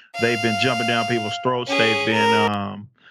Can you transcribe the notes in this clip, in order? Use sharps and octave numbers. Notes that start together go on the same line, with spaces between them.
F5
C#4 G#4
A#4